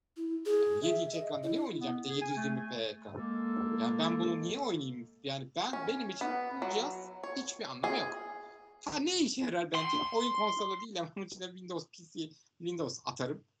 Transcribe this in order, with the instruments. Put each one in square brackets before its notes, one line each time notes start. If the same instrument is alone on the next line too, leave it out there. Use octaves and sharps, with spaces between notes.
[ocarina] E4
G#4
E5
D#5
E4
[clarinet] B3
G#4
G#5
A3
[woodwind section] G#3 A#3 A4
[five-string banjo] C#4
B3
F#3
C#5
G#4
[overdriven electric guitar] C6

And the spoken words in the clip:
Yani 7 inç ekranda ne oynayacağım bir de 720p ekran. Yani ben bunu niye oynayayım? Yani ben benim için bu cihaz hiçbir anlamı yok. Ha ne işe yarar bence? Oyun konsolu değil ama onun içine Windows PC, Windows atarım.